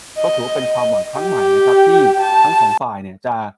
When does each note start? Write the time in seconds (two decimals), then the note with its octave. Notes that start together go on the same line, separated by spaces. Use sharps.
0.19 D#5
1.18 G4
2.20 A5